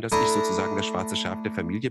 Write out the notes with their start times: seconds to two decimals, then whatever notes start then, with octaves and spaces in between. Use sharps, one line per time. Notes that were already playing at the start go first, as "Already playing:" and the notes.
0.12 A3 D4 E4 A#5 D#6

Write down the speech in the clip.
dass ich sozusagen das schwarze Schaf der Familie